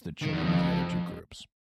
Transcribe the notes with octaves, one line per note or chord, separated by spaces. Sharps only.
D#3
E2
F2